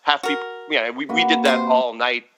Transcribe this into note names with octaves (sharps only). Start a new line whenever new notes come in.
F#4 A#4
A#3 F#4 B4
C3 C5 C6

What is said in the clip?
Half people, yeah, we we did that all night.